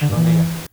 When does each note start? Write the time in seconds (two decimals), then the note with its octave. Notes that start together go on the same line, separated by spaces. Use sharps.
0.01 D3
0.09 G2
0.16 E3